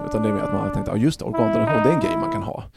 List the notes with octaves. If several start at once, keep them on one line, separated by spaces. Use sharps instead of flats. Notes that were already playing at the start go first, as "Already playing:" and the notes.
Already playing: D4
E4
D#4
E4